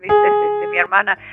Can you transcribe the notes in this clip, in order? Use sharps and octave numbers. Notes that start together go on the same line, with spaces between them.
G#4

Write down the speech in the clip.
¿viste? Este, mi hermana